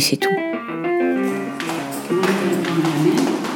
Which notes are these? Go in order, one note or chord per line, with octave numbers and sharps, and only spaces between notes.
G4
E4
A#3
E3
F4
C4
G3
C#3
A#3
E3
C#3
C#2
A#3
G3
C#3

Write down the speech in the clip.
c'est tout.